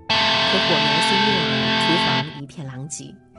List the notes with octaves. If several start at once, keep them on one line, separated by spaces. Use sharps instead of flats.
C3 A3